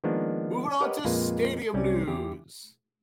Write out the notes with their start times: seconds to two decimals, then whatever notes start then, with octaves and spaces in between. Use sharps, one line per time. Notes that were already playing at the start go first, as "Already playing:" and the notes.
0.04 D#3 F3 G#3 A#3 B3 D4
0.80 G4 A#4 B4 C#5 D#5 F#5
1.05 F2 A#2 G#3 A#3 F4 B4
1.74 C2 G3 C#4 D5
2.07 E2 G4